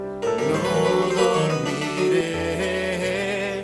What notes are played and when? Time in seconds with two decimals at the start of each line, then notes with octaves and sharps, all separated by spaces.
0.22 A2 A#4
0.38 G3 A#4
0.54 A2 C5
0.65 B4
0.70 E3 A#4
0.85 F#3 B4
1.03 F#3
1.11 C5
1.18 A#3 B4
1.34 D#3 C#5
1.50 B3 D#5
1.66 D4 E5
1.81 D4 E5
1.97 F#3 D#5